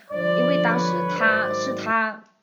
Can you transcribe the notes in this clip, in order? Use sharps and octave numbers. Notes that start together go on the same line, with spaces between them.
G2 D3 F3 C5 D5
B4 C#5
G#2 D#3 F#3 C5 D5